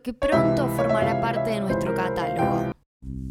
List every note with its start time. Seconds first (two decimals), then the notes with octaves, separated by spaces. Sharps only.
0.22 C#5
0.32 C#2 C3 E3 E5
0.78 C#5
0.89 E5
1.01 C#2 C3 E3 F5
1.36 E5
1.69 C#2 C3 E3 C5
1.86 A#4
2.03 C5
2.21 F5
2.39 C#2 C3 E3 G5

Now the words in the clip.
que pronto formará parte de nuestro catálogo.